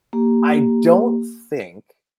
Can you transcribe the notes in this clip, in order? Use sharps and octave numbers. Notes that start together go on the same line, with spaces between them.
A#3 G4